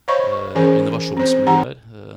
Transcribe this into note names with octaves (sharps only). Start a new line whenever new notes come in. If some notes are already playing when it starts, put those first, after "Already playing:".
C5 C#5 D#5 F5 B5 C#6
E3 C#4 G#4 A#4 C5 G#5
C4 C5
E3 D#4 G4 F#5 G#5 A#5